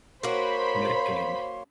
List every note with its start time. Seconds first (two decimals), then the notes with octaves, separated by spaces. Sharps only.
0.23 A#3 F#4 C5 C#5 B5 C6